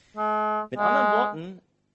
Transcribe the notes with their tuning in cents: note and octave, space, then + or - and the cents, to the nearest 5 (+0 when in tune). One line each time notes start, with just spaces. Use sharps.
G#3 +45
G#3 +5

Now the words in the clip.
Mit anderen Worten,